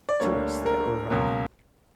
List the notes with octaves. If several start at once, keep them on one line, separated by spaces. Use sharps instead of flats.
D5
D2 D3 G3 A#3 C#5
A#4
C#2 B2 F#3 A#3